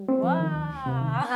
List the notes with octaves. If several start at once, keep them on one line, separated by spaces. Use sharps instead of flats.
C4
F3
D#3
D2
D2
C3
D#3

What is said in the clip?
uau,